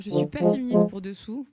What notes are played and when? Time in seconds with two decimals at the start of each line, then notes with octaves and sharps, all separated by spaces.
0.11 D3 F3
0.41 F3 G#3
0.72 F3 G#3